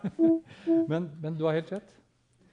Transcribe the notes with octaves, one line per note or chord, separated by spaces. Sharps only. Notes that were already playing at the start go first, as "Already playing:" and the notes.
E4
E4